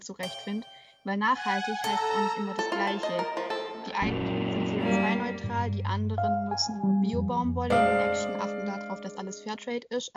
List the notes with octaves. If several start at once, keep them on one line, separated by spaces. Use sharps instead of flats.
G5
F#5 G#5
A4 A#5 E6
A4
F4
A5
D#5
A#4
F3
A4
F#2 A#2
G3 A#3
G2
F5
G#5
G3
F2
G#3 C4 D4 D5 F5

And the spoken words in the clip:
zurechtfinde, weil nachhaltig heißt auch nicht immer das Gleiche. Die einen sind CO2-neutral, die anderen nutzen nur Bio-Baumwolle, die nächsten achten darauf, dass alles Fairtrade ist.